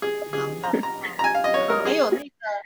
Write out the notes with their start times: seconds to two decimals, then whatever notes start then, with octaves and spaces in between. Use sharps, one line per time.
0.02 G#4
0.33 G#4
0.64 A#5
0.83 A#5
1.19 A#5
1.24 G#5
1.34 F5
1.44 D#5
1.54 C#5
1.70 A#4
1.85 G#4